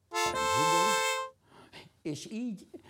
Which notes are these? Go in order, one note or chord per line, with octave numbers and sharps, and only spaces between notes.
F4 A4
A4 C5